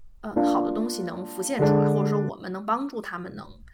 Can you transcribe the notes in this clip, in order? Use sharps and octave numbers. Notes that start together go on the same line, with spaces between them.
A#3 D4 F4
D3 G#3 D4